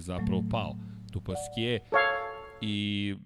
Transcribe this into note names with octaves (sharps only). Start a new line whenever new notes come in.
A2 F#3 A3
D5 F#5
A4 C#5 F5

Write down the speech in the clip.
zapravo pao Dupasquier i